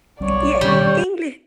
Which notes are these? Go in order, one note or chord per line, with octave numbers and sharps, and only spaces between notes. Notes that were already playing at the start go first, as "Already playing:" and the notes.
B1 G3 C#4 C#5 D5
B2 D#3 G3 C#4